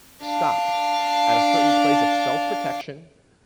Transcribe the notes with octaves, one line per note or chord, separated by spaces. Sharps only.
D4 F5